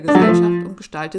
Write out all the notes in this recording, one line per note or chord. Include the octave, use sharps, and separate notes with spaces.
D4
F#3
A3
F3